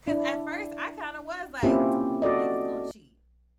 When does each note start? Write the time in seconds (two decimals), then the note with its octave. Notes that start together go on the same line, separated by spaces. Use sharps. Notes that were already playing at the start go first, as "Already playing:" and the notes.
0.08 D4 E4
1.63 A#3 C4 C#4 E4 F4 G4
2.22 F#4 A4 D5 D#5